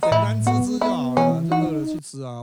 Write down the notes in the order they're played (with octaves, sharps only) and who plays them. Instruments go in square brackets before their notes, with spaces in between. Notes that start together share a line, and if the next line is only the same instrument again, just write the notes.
[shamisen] D#4
[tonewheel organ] A2 [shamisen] E4
[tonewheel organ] B3 [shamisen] F#4
[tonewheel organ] B3 [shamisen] E4
[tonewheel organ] E3 [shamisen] C#4
[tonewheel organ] D#4 [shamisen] F#4